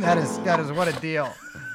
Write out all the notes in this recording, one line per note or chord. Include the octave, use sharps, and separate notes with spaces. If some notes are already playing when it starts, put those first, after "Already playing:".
A2 F3 G#3 C4 B4